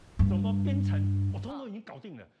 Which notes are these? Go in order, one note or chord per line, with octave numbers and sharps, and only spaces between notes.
G2